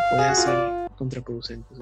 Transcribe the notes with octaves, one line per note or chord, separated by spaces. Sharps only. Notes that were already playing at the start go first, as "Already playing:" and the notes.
Already playing: F5
G#4
F#4
F4
D5